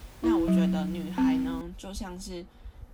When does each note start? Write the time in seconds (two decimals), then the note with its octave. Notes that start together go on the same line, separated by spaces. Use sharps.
0.24 E4
0.48 F#3
1.18 C4